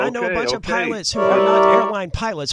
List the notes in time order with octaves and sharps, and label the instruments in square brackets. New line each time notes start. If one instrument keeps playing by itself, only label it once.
[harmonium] G3 E4 A#4 C#5 D5 E5